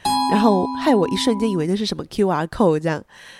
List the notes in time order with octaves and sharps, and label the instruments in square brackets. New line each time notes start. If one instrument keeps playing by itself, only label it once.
[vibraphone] C4 B5 [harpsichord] G#5